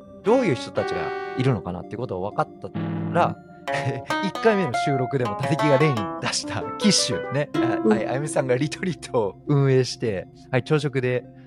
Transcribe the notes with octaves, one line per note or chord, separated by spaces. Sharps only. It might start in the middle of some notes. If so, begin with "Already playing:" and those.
C#4
F#4 G4
G#2 E3
C#3
D#4
B3
F5
G#3
C#3
A3
F#4
E3
D4
A4
B4
D5
B4
G4
E4 F4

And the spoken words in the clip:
どういう人たちがいるのかなってことを分かったら、1回目の収録でも立木が例に出したキッシュね。あうんはい、あゆみさんがリトリートを運営して、はい、朝食で